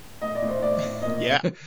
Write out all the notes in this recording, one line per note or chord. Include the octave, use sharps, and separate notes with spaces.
A2 D#5
D5
A2
C5
A2 D5
A2
A#2 D#5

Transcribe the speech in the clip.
Yeah,